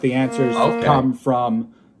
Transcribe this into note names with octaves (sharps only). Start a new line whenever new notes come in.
A#3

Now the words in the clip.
The answers Okay. come from